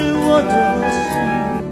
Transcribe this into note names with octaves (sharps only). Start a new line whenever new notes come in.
B3
G3
G5
G3
B3 G#5
D#4
G#5
G3